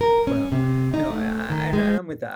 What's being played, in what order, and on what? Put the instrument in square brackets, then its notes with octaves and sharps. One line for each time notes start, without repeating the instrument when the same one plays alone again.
[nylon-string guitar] A#4
C#4
C3
D#4
A3
D#3
G#3